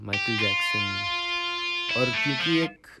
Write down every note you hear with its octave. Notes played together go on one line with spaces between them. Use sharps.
G4
F4
E4
A3
F3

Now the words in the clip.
Michael Jackson, और क्योंकि एक,